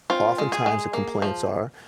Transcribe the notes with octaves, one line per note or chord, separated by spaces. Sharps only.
C4 F4
G#3
G#4
G#3
A#3
F3